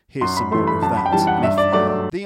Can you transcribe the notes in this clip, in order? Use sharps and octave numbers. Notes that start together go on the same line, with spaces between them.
F#2 C6
B5
E3 A3 C6
B5
F#2 A5
B5
G5
E3 G3 A5
F#5
G2 E5
D5
F#3 A3 D5
D5